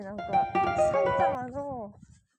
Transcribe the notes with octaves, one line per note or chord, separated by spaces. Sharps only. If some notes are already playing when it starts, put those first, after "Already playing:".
F5
G5
G4
F5
D#5
C#5
B4
G5